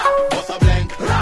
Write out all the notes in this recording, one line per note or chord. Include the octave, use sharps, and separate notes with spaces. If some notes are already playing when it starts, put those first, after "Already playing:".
C#5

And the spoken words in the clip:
bust a blank.